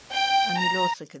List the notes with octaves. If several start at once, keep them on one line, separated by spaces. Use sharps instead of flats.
G5
A#5